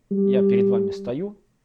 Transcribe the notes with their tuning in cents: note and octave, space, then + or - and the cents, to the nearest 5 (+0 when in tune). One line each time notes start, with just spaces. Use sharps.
G3 +10